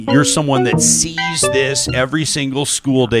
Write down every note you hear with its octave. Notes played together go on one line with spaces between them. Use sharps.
C#4 B4 F6
F#4 F#5
E2 A#2 E3 A#3 D#4
G5 B5 G6 C7
G#1 C3 D5 A5 A6
D#2 B2 F6